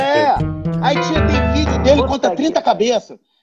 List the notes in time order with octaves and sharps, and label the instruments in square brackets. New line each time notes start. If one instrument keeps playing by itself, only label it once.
[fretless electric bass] F#1 D#3
E3
[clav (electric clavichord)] F3 F4 B4
[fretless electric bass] D#2 G#2 [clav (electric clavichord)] G3 A3
[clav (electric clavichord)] B3 E5 A5
A#1 F#2